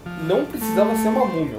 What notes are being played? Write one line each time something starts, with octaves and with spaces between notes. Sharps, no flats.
F3
A3
C5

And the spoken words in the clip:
não precisava ser uma múmia.